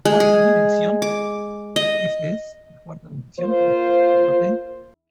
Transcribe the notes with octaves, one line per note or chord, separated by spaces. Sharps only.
G#3
G#4
D6
D#5
A#3 F4 C5